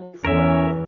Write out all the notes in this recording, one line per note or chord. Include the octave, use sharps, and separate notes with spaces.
E2 E3 C#4 A#4 C#5 E5